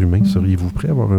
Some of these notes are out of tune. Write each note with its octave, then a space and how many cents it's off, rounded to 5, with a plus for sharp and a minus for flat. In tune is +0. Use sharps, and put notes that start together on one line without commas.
G3 +5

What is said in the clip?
humain. Seriez-vous prêt à avoir un